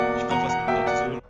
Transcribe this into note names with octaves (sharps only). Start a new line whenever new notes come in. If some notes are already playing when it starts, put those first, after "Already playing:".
Already playing: E2 B2 A#3 D5 F#5
E2 F#5 A#5
F#5 A#5
B2 A#3 E5 G5
D5 F#5